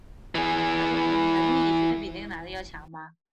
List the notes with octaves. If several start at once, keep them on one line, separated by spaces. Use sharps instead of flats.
E3 G#4